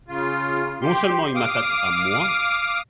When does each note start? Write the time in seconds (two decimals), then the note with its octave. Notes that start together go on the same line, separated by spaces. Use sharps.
0.08 C#3 F4
0.82 G4 C6
1.35 F5 D6 D#6